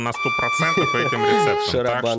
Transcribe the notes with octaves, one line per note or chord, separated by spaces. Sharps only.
D6
G#4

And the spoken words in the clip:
на 100% этим рецептом, так Шарабан.